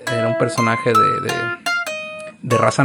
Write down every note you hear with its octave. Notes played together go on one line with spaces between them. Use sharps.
E4
C6
E6
F4
F5
D#5
C#5